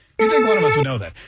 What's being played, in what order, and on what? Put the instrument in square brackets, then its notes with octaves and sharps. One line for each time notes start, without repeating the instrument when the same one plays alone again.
[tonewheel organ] A4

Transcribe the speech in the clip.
you think one of us would know that.